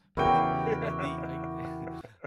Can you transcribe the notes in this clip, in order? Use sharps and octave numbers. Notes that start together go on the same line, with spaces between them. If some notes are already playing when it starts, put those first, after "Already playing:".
E2 C#3 E4 F#4 G4 A#4 G5